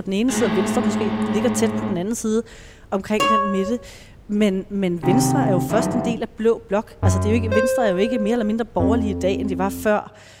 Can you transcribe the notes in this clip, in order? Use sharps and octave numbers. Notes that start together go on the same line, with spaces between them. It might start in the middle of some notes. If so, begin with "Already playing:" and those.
A2 G#3
C#5
D2 C3 D#3 G4
F#2 D3 E3 G3 D#4 E5
F#2
C5
F2